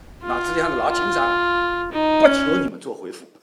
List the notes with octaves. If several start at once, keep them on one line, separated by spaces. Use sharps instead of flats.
F4
F4
D#4
C#4